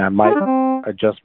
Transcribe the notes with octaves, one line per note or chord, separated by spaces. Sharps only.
F4
G#4
D4
G3
C4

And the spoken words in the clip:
I might adjust